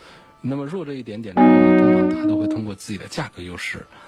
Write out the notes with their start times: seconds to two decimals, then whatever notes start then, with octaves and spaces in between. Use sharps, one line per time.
1.37 F#3 B3 D#4
2.22 D#4